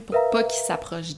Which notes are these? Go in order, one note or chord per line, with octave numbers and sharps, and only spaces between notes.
A#4 B4 E5 F5 A#5